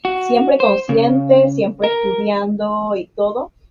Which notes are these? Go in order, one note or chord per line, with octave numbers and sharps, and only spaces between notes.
F#4
C5
C#3
A#4